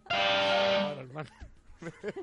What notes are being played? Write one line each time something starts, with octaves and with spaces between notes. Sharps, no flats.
G3 F5